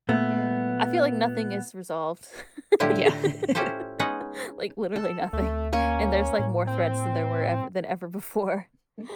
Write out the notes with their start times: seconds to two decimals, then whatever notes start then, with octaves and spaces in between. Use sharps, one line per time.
0.09 A#2 A3 B3
2.80 A2 D3 E4 F4 G4
3.55 C#4 E4 F4 G4 A4 C5
3.99 G#3 B3 C#4 D#4 G#4 F#5
4.96 A4
5.33 D2 A3
5.73 A#3 C#4 G#5 C#6
6.39 A2
6.67 C4